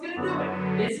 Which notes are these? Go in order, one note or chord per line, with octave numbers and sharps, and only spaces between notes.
F#2 D3 F#3 B3